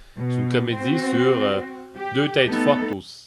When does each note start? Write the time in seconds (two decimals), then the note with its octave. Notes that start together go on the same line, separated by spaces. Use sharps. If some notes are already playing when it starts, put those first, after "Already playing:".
0.18 B2
0.75 C4 F#4
1.96 G4
2.46 A3 B3 D#4 A4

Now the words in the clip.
C'est une comédie sur euh, deux têtes fortes